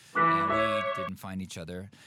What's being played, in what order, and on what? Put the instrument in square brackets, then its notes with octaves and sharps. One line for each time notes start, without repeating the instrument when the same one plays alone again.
[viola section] E3 [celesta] D6 F#6 B6
[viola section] C#5 [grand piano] E5